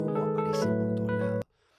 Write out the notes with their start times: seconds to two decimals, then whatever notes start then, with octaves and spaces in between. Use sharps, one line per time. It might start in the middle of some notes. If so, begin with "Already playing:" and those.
Already playing: D#3 G#3 B4
0.08 G#4
0.15 A4
0.38 A4
0.53 C#5
0.62 A2 F#3 A3 B4
1.09 B4
1.21 C#5